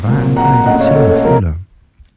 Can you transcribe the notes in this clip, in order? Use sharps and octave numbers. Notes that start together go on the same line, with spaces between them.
A#2 F#3 C4
F#5 A#5
A#2 A3 C#4 D#5 F#5
C#5 F5
A4
A4
C3 F3 A#4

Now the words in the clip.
Waaraan kan je dat zien of voelen?